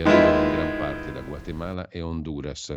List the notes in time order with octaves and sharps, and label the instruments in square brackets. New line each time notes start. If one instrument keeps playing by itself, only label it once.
[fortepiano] D#3 G#3 B3 E4 F4